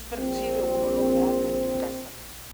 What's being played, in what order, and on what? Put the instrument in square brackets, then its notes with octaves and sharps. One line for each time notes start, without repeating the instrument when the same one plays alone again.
[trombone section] A#1 C4